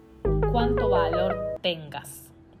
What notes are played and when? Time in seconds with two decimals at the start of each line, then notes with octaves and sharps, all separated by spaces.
0.25 G#1 G#2 D#3 G4
0.43 G#4
0.60 G#4
0.77 B4
0.95 D5
1.13 D#5
1.30 D#5